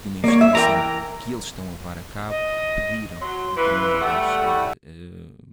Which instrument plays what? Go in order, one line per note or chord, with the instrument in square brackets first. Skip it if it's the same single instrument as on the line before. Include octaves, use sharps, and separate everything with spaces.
[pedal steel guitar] A#3 [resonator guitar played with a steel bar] C#5 D5
[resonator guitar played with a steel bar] E5
[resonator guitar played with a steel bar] E3 A#4 G5 [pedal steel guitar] A#5
[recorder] D#5
[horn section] F#3 [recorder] C6
[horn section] C#3 E3 B4 [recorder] C6
[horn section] G3 A3 [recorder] F#5
[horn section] A2 G3 A3